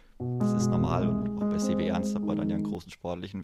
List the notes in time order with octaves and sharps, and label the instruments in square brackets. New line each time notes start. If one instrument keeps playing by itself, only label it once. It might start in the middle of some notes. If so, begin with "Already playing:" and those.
[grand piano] B2
G#3
B2
C2
G#3
G#3
G#3
C4
G#3
G#3
D#3
G#3